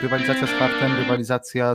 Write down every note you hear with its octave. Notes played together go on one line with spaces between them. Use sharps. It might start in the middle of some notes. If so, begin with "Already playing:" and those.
Already playing: E4
C4
A#3 D4
C4
A#3 D4
C4 D4
C4